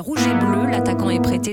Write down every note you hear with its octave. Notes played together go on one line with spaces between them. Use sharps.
G#2 A#3 B3 E4